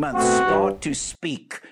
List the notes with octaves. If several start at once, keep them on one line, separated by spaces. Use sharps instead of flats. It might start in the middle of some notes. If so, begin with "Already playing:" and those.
B2 A3 C4 F#4
G2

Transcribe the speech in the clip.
month, start to speak